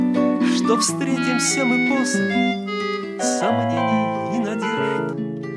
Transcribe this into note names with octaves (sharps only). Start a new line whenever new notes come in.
D5
E4
D6
C#6
C#4
F#5
C#5
F5
G#4
B4 C#5 D#5 F#5
C#5 E5 F5 G#5 B5
C5 E5 G5 B5 C6
A#4
A4 A5 B5 F#6 C7 D7
A3 A#4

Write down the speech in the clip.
что встретимся мы после Сомнений и надежд